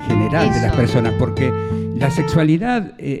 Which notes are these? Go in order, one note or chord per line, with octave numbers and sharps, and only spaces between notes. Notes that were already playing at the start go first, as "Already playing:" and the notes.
Already playing: D4
A1 A2 E3 A#3 F4
A1 A2 E3 A#3 G4
G2 E3 A3 A4
A4
G2 E3 A3 A4
G2 E3 A3 A4
G2 E3 A3
F1 E2 C#3 E3 A#4
A4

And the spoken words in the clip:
general de las personas, porque la sexualidad